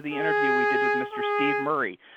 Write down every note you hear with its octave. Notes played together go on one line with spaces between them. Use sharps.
G#4
G#4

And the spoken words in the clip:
the interview we did with Mr. Steve Murray,